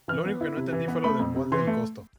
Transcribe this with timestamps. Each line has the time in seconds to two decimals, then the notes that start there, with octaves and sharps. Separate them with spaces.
0.08 E3 F6
0.25 B3
0.41 E4
0.57 C3
0.73 E3
0.88 B3
1.04 A3 B5
1.19 F2
1.36 C3
1.52 E3 C6
1.67 A3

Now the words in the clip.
Lo único que no entendí fue lo del molde del costo.